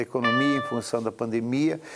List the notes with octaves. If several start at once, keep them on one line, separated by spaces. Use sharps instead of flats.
D5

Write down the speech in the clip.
economia em função da pandemia.